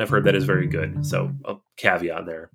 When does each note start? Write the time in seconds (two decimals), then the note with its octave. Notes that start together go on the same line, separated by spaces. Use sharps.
0.09 C#3
0.24 C#3 E3
0.39 C#3
0.53 D3 E3
0.67 F#2
0.81 G2
0.96 D3
1.11 C#3 F#3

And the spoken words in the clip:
I've heard that is very good. So a caveat there.